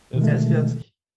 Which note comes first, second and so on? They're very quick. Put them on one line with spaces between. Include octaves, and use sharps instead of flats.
B2 D#3 D3 G#3 A3